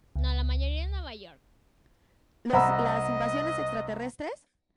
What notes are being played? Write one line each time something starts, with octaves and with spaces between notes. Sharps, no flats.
C#2
C2 C5 D#5 F#5 A#5 B5 E6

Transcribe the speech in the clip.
No, la mayoría en Nueva York. Los, las invasiones extraterrestres,